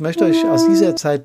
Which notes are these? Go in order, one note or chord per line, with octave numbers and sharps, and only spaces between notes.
E4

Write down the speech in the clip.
möchte euch aus dieser Zeit